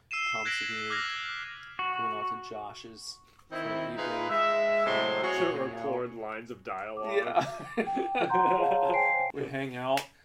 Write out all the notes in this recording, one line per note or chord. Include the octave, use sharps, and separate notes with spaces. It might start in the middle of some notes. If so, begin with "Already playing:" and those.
E6 C7 D#7 E7
F#6 G#6 A#6 B6 D7 F#7
D6 F6 F#6 G#6 A#6
F#4
D#3 C4 D#4 E4
D#4 F4 G#4 B4
G#3 E5
A2 C3 F#3 G#3 C4 C6
F#4 G#4 C#5
D6
G5
F#5 A#5 C6 G6
G#4 C#5 D#5 F5 A5
C5 G5 G#5 C7 D7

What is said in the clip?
Tom Savini went out to Josh's for an evening. To Hang out. record lines of dialogue. Yeah. we hang out.